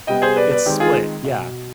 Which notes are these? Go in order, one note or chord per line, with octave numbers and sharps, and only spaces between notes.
C3 G3 B3 D#5 G5
G#4 C5
B4 D5
B4 D5
D#3 G#3 C4 G4
F4 G#4
B2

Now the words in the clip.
it's split. Yeah.